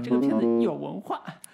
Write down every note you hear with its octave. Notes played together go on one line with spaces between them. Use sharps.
B2
C#3
A2
A#2